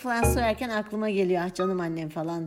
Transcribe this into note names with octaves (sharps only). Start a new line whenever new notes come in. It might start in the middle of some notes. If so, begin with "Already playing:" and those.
D2 B2 A#4 G#5 D#7
D#6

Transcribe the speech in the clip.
falan soyarken aklıma geliyor ah canım annem falan